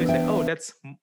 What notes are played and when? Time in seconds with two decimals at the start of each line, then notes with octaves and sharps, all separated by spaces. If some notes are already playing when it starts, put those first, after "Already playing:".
Already playing: E3 B3 D4
0.09 E5 G5